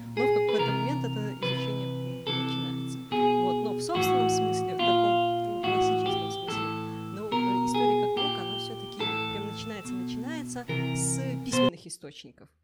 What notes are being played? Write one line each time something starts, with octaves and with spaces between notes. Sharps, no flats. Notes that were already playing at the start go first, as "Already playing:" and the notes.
Already playing: A#2
G#4
B4
C3 E3 A#4
C3 E3 B4
C3 E3 A4
B2 G#4
A2 E3 F#4
A#2 F4
A2 E3 F#4
G4
A2 E3 A4
B2 A#4
G#4
A#2 G4
A2 E3 A4
B2
C3 E3 A#4
B2 C5